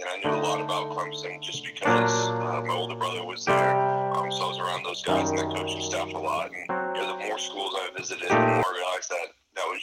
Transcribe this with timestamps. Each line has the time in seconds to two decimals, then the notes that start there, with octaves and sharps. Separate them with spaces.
0.24 D3 A3 D#4
1.85 A#2 F#3 A#3 D4
3.47 C3 G3 C4 G4
5.08 F#2 D#3 G3
6.69 F#3 C4 F#4
8.30 A#2 A3 D#4 G4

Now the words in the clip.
And I knew a lot about Clemson just because uh, my older brother was there. Um, so I was around those guys and that coaching staff a lot. And you know, the more schools I visited, the more I realized that that was